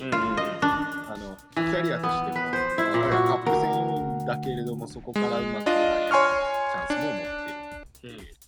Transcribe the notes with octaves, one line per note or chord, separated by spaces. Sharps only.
F4
D#5
D4
E3
B3
B4
C5
E4
A#2
F#4
D2 A#4 F#5
G#3
D4 F4 D#5
C#5 G#5 C6 C#6 F6
D4